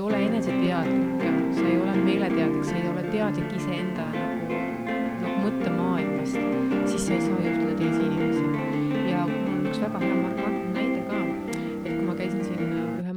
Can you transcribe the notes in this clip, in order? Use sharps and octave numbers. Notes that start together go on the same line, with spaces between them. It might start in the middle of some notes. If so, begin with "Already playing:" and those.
C3 G3 C4
F2
C3 G3 C4
F2
C3 G3 C4
F2
C3 G3 A#3 E4
F2
C3 G3 A#3 E4
F2
C3 G3 A#3 E4
F2
C3 G3 A#3 E4
D3
F3 A3
D3
F3 A3
D3
F3 A3
D3
F3 A3
A#2
A3 C4 F4
A#2
A3 C4 F4
A#2
A3 C4 F4
A#2
A3 C4 F4
C3
G3 A#3 D4
C3
G3 A#3 D4
C3
G3 A#3 D4
C3
G3 A#3 D4
G2
E3 A#3
G2
E3 A#3
G2
E3 A#3
G2
E3 A#3
D3
A3 C4
D3
A3 C4
D3
A3 C4
D3
A3 C4
A2
G3 C4 E4 G4
A2
G3 C4 E4 G4
A2
G3 C4 E4 G4
A2
G3 C4 E4 G4
G2
E3 A#3
G2
E3 A#3
G2
E3 A#3
G2
E3 A#3
A#2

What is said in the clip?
ole eneseteadlik, sa ei ole meeleteadlik, sa ei ole teadlik iseenda nagu, nagu mõttemaailmast, siis sa ei saa juhtida teisi inimesi. ja mul on üks väga hea markantne näide ka, et kui ma käisin siin äh, ühe